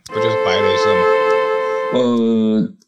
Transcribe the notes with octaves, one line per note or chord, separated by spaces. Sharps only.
A4 C5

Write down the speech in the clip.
不就是白镭射吗？呃，